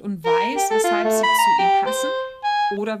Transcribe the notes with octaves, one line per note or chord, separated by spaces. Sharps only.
A#4
G4
A4
F4
A3
B5
A#5
G4
C5
G#5